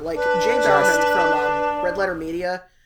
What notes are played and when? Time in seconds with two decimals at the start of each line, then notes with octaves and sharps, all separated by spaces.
0.16 D4 B4